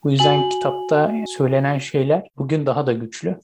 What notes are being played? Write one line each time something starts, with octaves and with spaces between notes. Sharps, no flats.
F#4 G#5 F#7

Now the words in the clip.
Bu yüzden kitapta söylenen şeyler bugün daha da güçlü.